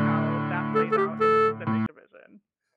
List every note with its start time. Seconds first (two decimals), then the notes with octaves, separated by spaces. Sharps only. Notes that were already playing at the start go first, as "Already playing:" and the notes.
Already playing: A2 D3
0.75 A4
0.92 A4
0.98 G4
1.20 A4
1.67 A2